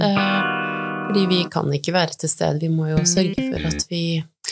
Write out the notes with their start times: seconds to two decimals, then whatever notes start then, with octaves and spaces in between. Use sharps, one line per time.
0.17 D#3 G3 B3 F4 F#4
2.97 F3
3.17 G3
3.38 C4
3.56 D2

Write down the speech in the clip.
Eh, fordi vi kan ikke være til stede, vi må jo sørge for at vi